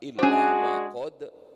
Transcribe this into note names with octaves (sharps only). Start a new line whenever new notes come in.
G#3 C#4 D4 F#4 G#4 C5